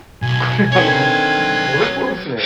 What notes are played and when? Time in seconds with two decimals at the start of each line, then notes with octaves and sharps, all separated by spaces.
0.22 B1 G#5 G#6
0.72 D3 D#3 C4 B4 C#5
1.73 F#3